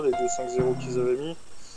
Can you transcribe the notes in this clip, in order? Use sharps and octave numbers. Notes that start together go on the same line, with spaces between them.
F5
C3 E3 B3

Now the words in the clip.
les 2-5-0 qu'ils avaient mis,